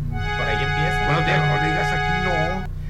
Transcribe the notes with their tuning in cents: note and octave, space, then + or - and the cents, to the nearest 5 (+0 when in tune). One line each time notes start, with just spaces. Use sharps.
G#4 +0 F#5 +0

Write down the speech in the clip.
Por ahí empieza. Buenos días. Pero no le digas aquí no.